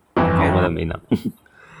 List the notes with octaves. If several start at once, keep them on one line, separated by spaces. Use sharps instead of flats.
G1 F2 E3 E4
C#4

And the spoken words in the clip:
அவங்க தான் மெயினாக